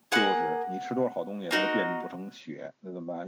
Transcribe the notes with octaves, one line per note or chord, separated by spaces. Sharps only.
A#3 F4 G#4 F#5
A#3 D#4 F#4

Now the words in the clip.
就是你吃多少好东西它都变不成血，那怎么办？